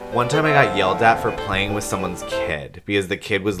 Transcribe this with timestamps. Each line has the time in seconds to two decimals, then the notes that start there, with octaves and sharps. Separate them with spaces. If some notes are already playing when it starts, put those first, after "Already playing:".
Already playing: B2 G3 B3
0.12 C5
0.23 D5
0.32 A4 C5
0.43 E2 D3 F3 C4 E4 C5 E5
1.27 B4
1.37 A2 G3 D4 A4 C5
1.68 G4 B4
1.91 A4
1.99 G4 B4
2.21 D5
2.31 C3 E3 A3 E4 A4 C5